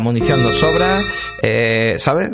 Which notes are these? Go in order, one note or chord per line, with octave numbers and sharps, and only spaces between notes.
A1 C#3 F#3 F4 G#4 D6 E6 A#6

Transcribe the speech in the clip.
munición no sobra, eh, ¿sabes?